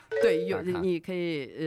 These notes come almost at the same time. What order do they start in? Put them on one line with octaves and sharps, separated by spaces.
A4 C#5 A#4